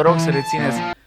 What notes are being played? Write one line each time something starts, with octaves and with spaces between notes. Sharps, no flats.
E3
A5
A#2
F3